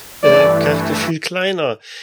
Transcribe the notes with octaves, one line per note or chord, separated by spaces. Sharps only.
G2 E3 A3 D5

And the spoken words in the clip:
Äh, Karte viel kleiner.